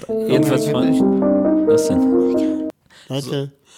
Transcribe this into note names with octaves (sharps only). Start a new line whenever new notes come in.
A3
D#4
A3
C4
G3
D4
D#4
A#4
C4
F4
D#4